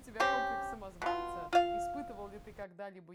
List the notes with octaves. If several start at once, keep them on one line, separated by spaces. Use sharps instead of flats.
C4 C#4 G4
B2 F4
F4 F5